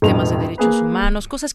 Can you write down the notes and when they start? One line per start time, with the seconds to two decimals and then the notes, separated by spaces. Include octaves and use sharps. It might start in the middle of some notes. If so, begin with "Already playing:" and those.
0.02 E1 A1 G2 F7
0.58 A#3 G#4 B4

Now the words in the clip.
temas de derechos humanos, cosas